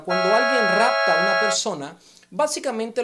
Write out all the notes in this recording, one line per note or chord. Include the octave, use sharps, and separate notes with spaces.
C#5 E5 G#5 F6